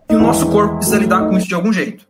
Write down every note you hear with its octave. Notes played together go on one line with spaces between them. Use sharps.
D#4
E2 D#3 G#3 E4
A2 F#3 A3
D#4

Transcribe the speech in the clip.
E o nosso corpo precisa lidar com isso de algum jeito.